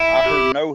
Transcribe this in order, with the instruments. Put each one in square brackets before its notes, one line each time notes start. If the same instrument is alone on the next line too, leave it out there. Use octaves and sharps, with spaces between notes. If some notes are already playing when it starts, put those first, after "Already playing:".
Already playing: [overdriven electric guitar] E4 [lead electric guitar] E5
[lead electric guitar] G4